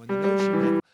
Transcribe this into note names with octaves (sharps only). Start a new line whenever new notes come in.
G3
G3
G3
E3
E3